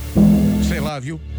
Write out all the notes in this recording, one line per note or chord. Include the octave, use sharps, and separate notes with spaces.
C#2 A2 E3 G#3 B3